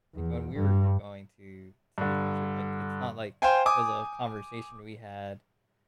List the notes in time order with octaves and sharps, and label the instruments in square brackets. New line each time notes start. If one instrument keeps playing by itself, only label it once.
[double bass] E2
G2
[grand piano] G2 D3
C5 F5 G5 G#5
G#5 D6 D#6